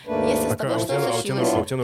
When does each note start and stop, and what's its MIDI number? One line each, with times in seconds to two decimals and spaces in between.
0.07 0.52 39
0.07 0.52 44
0.07 0.52 57
0.07 0.52 58
0.07 0.52 62
0.07 0.52 71
0.66 0.84 53
0.66 0.84 64
0.89 1.19 65
0.89 1.19 66
0.89 1.19 70
0.89 1.19 73
0.89 1.19 77
1.37 1.60 54
1.37 1.60 59
1.37 1.60 62
1.37 1.60 64
1.37 1.60 65